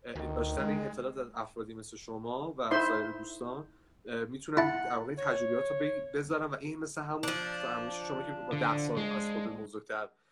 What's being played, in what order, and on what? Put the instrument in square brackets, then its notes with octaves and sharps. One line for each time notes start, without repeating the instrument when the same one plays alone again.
[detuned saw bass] D2 [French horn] D#3
[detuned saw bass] G#3
[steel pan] D#4 E4 C5 E5 C6
[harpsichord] E4 A5 [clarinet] F#5
[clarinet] C#5
[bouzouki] F3 D4
[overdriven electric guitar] D3
G#3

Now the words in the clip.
داشتن این اطلاعات از افرادی مثل شما و سایر دوستان می‌تونن در واقع تجربیات رو بذارن و این مثل همون فرمایش شما که با ده سال از خود موضوعتر